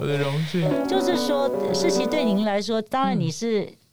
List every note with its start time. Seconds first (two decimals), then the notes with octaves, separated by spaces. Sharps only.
0.09 C#3
0.62 F#3 D4
0.71 E3 C#4
0.85 F#3
0.93 B3
0.99 F#3
1.12 D3 B3
1.26 C#3
1.40 B2
1.53 C#3 G3
1.68 F#3
1.82 G3
1.95 D3 B3
2.10 D3
2.16 E3